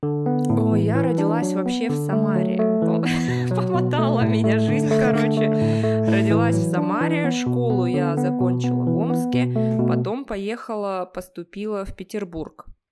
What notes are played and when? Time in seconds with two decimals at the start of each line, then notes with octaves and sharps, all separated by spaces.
0.03 D3
0.26 B3
0.49 A2
0.72 E3
0.95 E3
1.18 D4
1.42 F#3
1.66 B3
1.89 D3
2.13 A3
2.36 F#3
2.59 A3
2.82 E3
3.05 B3
3.28 B2
3.51 F#3
3.74 B2
3.99 A3
4.21 A2
4.44 A3
4.68 D3
4.91 A3
5.15 D3
5.37 A3
5.61 A2
5.84 A3
6.07 A2
6.31 E3
6.53 F#3
6.77 D4
7.01 E3
7.24 B3
7.46 B2
7.70 B3
7.94 D3
8.17 B3
8.40 B2
8.64 B3
8.87 E3
9.10 B3
9.33 B2
9.56 A3
9.79 B2